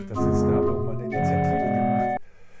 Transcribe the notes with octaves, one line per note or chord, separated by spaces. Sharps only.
F2 C#3 G#3 B3 F4 G#4
B2 A3
F#2 C#3 F3 A3 D5 F#5
B2 G#3 B3